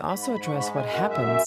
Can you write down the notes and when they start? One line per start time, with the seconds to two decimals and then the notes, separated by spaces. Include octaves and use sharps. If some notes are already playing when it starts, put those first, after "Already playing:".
0.09 G#2 B5
0.22 B5
0.34 G#2 B5
0.47 C#6
0.59 G#3 B5
0.76 G#5
0.85 F#2
0.93 F#5
1.10 F#2 E5